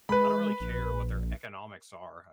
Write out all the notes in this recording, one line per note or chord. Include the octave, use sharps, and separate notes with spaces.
G#3 B4 B5
A#1